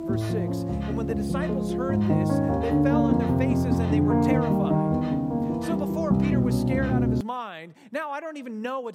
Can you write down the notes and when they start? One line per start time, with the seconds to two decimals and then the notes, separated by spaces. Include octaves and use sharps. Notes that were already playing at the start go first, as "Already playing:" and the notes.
Already playing: E4
0.09 A2
0.29 F3
0.48 C#4
0.69 C#2
0.89 C#3
1.08 C#2
1.29 F3
1.49 G#3
1.69 F4
1.89 G#2
2.09 D#3
2.29 C#4
2.49 D#2
2.70 D3
2.90 A#3
3.09 F2
3.29 C3
3.49 F2
3.70 F2
3.90 D3
4.10 A#3
4.30 D#3
4.50 G3
4.70 D#3
4.90 E2
5.10 C#3
5.30 A#3
5.49 E3
5.70 G3
5.89 E3
6.10 C2
6.31 B2
6.51 C#4
6.71 C#2
6.91 B2